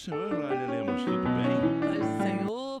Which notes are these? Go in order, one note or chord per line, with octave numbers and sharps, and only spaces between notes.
A4
D4
G4
C#4
B3
F#3
B2
C#4
E3
D4
A2
G3